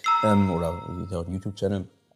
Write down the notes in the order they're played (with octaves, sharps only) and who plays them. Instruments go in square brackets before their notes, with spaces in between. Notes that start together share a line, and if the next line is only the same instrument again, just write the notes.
[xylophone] A#5 E6 C7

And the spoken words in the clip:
ähm, oder YouTube-Channel,